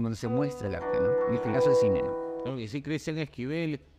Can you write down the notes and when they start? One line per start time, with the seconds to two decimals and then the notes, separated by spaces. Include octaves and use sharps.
0.24 B3
0.80 E3 F#3 D4
1.18 F#4 A4
1.42 D#3 E3 B4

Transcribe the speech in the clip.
Donde se muestra el arte, ¿no? En este caso el cine, ¿no? Claro que sí, Cristian Esquivel,